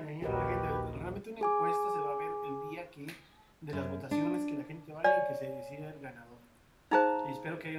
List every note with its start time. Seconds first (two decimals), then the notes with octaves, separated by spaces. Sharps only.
0.22 A#1 D#2 F#4 G4 A#4 B4 D#5
1.41 G#4 G#5 D6
3.73 F#2
4.11 D4
5.04 C#5 D5 G#5
6.91 D#4 G#4 C5 F5 A5 A#5